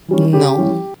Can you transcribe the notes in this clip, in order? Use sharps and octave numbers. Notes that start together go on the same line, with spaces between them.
E3 G3 C#4
C#3 G4
E3 G3 C#4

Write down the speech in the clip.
？No。